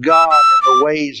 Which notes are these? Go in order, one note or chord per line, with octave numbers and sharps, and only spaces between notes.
E6
E6
D6